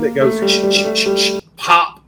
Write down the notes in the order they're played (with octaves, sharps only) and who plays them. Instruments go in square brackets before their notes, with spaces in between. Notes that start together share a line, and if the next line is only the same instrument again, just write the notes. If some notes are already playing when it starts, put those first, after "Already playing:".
Already playing: [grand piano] A#3
A3
G3
G3
G3
A3
G3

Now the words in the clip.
that goes pop,